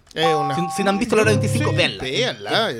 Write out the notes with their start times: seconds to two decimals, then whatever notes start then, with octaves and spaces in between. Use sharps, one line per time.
0.23 G5 C#6
1.24 G#2 C#3 C5